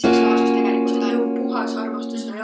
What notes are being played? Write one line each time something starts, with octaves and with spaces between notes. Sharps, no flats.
A#3 C#4 F4 F#4